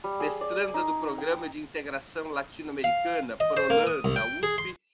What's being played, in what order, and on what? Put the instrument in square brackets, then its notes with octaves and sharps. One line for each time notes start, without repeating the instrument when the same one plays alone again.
[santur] G3
G#4
D5
D#4
G5
[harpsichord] F5
D#5
C5
A#3
D#6
C2
G5
G#4
C6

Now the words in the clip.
mestranda do Programa de Integração Latino-Americana, PROLAN, da USP,